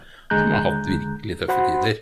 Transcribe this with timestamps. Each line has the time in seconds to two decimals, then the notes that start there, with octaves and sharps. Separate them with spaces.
0.30 D#2 D3 G#3 A#5 F#6 G6
1.48 F#4 C5 F#5 B5 C6